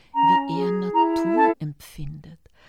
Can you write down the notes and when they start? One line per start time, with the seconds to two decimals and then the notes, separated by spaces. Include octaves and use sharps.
0.14 C#4 A#5
0.54 G#4
0.93 E4 A#5
1.33 A4 A5